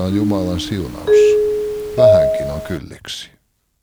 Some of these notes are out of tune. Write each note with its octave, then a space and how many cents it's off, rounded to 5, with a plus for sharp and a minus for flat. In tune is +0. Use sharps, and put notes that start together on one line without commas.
D#4 -40
G#4 +25
D#5 +35